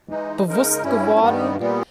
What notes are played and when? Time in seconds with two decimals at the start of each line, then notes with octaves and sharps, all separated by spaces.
0.08 E3 G#3 D#4
0.45 C#3 G#3 D#4 A#4
0.83 G2 G3 C#4 E4
1.20 G2 D#3 G3 B3
1.57 A#2 G3 B3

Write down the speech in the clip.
bewusst geworden,